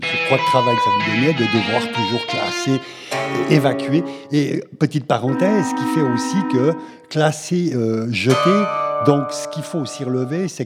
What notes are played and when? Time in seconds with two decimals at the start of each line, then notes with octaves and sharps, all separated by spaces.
0.03 E3
0.39 B4
0.78 B4
1.00 E3
1.37 G#4
1.54 A#3
1.95 A#4
2.29 F4
3.11 A2 C#3 C#4 G4
5.26 B3 C4 D#4
8.30 D3 A4 D5 D#5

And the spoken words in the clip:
surcroît de travail que ça lui donnait de devoir toujours classer, évacuer. Et petite parenthèse, qui fait aussi que classer, euh, jeter, donc ce qu'il faut aussi relever, c'est